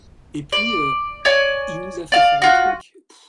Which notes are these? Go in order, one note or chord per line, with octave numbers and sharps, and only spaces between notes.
D5
C#5 D5 G#5
D5 F5
F4 F#4